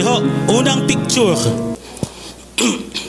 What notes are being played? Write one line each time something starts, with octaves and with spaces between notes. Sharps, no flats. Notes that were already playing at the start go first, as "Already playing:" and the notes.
Already playing: C#3 E3 G#3
C#3
E3 G#3
A#2
A#3 E4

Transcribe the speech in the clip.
ho. Unang picture.